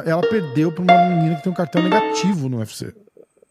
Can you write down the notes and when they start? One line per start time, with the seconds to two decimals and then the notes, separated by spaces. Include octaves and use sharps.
0.23 A#4
0.89 F5
1.77 D#4
1.92 A4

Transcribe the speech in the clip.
Ela perdeu pra uma menina que tem um cartel negativo no UFC.